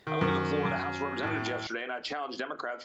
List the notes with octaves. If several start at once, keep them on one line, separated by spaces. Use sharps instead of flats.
D#3
F#2
F#2
A2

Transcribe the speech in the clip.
I went to the floor of the House of Representatives yesterday and I challenged Democrats